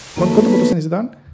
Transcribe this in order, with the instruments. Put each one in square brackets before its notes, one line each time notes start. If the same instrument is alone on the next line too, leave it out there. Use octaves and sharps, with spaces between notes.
[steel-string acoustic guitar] D#3 F#3 A3 [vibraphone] A#3 A#4
[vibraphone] B3 B4
B3 B4